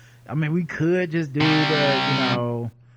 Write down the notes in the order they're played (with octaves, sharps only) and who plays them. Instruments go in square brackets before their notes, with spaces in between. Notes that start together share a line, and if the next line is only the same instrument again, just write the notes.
[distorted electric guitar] C3 G3